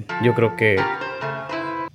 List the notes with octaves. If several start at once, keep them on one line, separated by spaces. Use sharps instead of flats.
F3 A4
B3 C#4 F4 G4 A#4
C5
C#3 A3
E4 B4 C5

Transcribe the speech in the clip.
yo creo que...